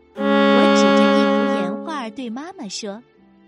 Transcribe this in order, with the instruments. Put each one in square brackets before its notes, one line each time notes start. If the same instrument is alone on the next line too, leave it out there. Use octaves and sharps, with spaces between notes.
[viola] G#3 C#4